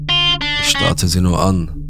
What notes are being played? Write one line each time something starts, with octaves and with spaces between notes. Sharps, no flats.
F4
D4
C#4